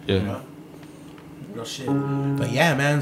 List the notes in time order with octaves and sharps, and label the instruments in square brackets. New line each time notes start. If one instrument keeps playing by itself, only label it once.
[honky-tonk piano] C#3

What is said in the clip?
Yeah. Yeah. Real shit. But yeah, man.